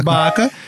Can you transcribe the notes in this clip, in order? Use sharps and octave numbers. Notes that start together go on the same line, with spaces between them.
F5
D#5 G#5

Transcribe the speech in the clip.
Ibaka,